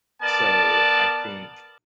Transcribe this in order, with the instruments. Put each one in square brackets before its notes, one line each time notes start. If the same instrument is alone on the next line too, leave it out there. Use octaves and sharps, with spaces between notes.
[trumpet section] B3 A#4 D5 A5